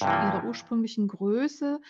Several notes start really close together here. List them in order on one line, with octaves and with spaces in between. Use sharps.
G2 C3 E3 A#3 F3